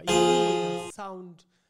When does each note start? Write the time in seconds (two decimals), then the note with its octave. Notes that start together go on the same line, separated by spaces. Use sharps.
0.08 F3 G#4